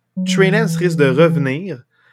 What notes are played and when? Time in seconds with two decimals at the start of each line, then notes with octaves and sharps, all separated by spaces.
0.16 F#3
0.27 F#3
0.37 E3
1.18 E3
1.29 E3